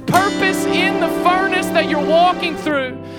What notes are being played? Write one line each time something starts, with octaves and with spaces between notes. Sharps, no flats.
F#3 D4 E4 G4